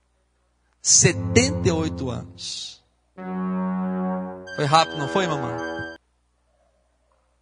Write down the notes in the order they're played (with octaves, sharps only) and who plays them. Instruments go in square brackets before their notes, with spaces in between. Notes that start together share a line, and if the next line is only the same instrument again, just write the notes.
[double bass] F2 G#2
[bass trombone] F#2 [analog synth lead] F#3
[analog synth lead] G6
[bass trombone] E2
[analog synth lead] G6